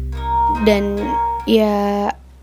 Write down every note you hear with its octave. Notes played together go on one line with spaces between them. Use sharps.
A#3 D#4 A#4
D#4 F#4 C5 F5
A#3 C#4 F#4 A#4
A#3